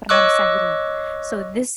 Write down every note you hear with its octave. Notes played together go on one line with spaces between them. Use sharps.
C#5 D#5 C#6 D6 E6 F#6